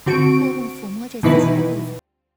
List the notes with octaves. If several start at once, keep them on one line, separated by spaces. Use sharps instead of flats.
D3 C4 F#4 C#6 D7
B2 D#3 E3 D#4 E4 B4